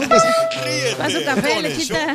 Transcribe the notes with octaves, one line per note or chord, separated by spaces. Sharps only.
E5